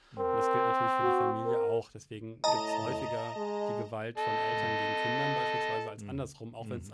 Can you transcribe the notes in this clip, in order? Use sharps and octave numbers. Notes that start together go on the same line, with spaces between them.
C4 A#4
F#4
A#4
A2 D#5 A5 A#5
G#3
A4 D#5